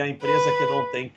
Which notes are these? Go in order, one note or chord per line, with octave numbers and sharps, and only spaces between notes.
B4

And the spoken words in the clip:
a empresa que não tem